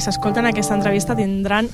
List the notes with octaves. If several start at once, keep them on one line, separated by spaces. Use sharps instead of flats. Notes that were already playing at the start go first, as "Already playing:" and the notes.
Already playing: C3 D#3
D2
G3
E3
C3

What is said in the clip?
s'escolten aquesta entrevista, tindran